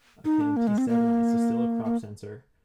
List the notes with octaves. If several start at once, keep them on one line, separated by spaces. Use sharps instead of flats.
D#4
D4
A#3
G#3
C4
A#3
A#3